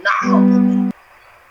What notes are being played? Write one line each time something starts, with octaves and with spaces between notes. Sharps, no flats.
G3 B3